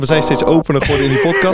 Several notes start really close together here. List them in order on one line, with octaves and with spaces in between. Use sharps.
D#3 B2 G3